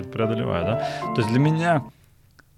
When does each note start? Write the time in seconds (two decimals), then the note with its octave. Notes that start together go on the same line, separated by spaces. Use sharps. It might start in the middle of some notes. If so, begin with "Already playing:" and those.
Already playing: C3 D5
0.22 G3 E5
0.62 D3 E5
0.72 E5
0.82 F5
1.02 F3 A3 C6
1.22 A#5
1.42 A2 A5